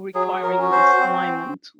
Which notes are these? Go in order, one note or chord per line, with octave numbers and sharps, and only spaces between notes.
F#3 G#4
A#4
C#4 F#4
C5
C4